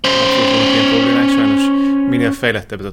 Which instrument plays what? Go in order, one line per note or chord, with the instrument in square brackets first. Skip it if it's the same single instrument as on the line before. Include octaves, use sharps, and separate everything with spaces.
[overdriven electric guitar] C#4 C5